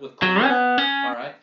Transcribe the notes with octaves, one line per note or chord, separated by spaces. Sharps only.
F#3
C#4
B3
C#4